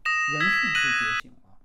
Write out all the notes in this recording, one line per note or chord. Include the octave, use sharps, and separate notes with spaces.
D#6 A#6 E7
E6 G#6 B6
F#6 A#6 D#7 F#7